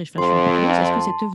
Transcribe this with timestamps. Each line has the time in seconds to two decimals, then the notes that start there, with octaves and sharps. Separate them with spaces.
0.18 F2 C6
0.84 A5 C6